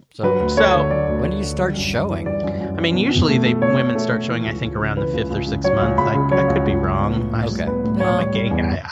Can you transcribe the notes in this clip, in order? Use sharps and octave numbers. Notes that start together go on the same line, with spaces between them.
F#3 B4
D2
A3 C#5
D3
F#3 D5
D2
A3
D3
G3
F#2
F#2
E3
G3 D5
F#2
F#2
E3
B2
B2
A3
A3
B2 C#5
B2
A3
A3
E3
C#2
C#2
C#3
E3 B4
C#2
C#2
C#3
F#3 C#5
C#2
C#2 B5
C#3
F#3 C#5
C#2
C#2
C#3
B3
A2
A2
G3
B3 B4
A2
A2 C#5
G3
G3
E2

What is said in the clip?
So So, when do you start showing? I mean, usually they women start showing, I think, around the fifth or sixth month. I, I could be wrong. I, Okay. I'm a gay guy.